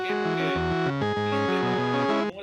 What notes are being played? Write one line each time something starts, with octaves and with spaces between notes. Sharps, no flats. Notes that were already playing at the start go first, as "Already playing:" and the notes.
Already playing: F#4
G#3
E3
C#4
E2
E3
C#3
G#2 G#4
G#2
C#4
F#3
B2
B2
C#4
G#3 E4